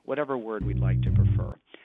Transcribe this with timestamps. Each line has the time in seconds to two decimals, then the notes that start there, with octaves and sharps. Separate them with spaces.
0.61 B1
1.06 A#1 G2